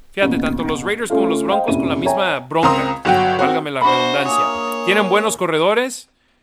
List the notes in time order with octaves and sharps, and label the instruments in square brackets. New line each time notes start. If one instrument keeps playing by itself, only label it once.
[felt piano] A1 D#2 B2
A3 C#4 F4 A4 F5
C5 D#5 F5 G5
F1 A#1 F#2 E4 D#7
C#5 E5 G5 G#5 A#5
[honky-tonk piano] C#2 C4 A#4 A#5 C6 D#6
G1 F#3 F#4 F#5 G5
C4 F#4
[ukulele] D4 E5 B5 [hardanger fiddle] F#4 C5
[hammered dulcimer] A#3 G#4 [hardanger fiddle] C#5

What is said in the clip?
Fíjate, tanto los Raiders como los Broncos con la misma bronca válgame la redundancia. Tienen buenos corredores